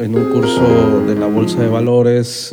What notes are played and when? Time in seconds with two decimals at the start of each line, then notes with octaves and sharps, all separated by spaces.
0.16 C4 G#4
0.36 C4
0.43 F4 A#4
0.57 F2
0.70 G#4
0.77 C4
0.97 G#2
1.17 G#2
1.37 F3
1.57 G#2